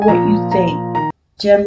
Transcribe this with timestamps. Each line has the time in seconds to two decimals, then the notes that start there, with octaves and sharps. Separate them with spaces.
0.02 G#5
0.08 A#2 F3 A#5
0.51 A#5
0.95 D#3 A#5